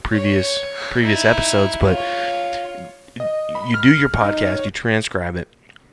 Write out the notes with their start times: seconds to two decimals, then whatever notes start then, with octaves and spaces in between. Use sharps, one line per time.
0.12 C#5
1.02 D#4 E4
1.85 F4 C#5
3.20 D#5
3.55 B5
3.74 F6
4.21 D#4
4.47 C#5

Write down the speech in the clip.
previous previous episodes. But you do your podcast, you transcribe it,